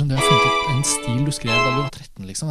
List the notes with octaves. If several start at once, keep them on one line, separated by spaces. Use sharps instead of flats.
B3 E4 G#4 B5 D6
D4 A4
A3 E4 G#4 C6 E6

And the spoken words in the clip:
sånn Du har funnet en stil du skrev da du var 13, liksom.